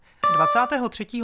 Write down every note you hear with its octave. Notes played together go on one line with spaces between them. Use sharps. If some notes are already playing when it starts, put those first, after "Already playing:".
D5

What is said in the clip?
23.